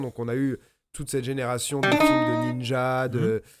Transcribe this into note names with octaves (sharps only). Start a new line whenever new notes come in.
G3
D4
D#4